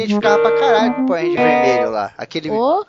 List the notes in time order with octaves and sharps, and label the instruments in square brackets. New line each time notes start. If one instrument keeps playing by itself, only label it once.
[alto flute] G#3
[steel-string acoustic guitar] D#3 D4 [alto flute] A#4
[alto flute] B3
C4
F4
[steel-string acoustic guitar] B3 A#4 [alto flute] D#5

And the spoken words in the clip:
identificava pra caralho com o Power Ranger vermelho lá, aquele Ô.